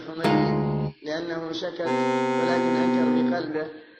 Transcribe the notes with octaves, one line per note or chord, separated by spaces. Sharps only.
D2 G#3 D#4 F4
C3 B3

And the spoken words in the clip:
حمير لأنه سكت ولكن أنكر بقلبه